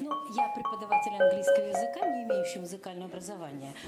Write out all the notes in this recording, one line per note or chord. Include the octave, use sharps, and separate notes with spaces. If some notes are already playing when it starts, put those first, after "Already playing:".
C#6
G#5
C#6
G#5
C#5
C#5
F5
F5
C5